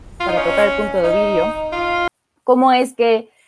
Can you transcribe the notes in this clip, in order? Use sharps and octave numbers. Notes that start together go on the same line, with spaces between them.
F4
D#4
C#4
D#4
F4